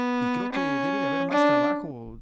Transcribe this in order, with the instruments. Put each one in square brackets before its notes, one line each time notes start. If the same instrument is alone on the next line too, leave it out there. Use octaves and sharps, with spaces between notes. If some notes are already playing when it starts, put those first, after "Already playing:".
Already playing: [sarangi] B3
C#4
D4